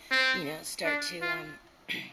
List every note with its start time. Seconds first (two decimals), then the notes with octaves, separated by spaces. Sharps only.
0.11 C4
0.85 D4
1.22 F4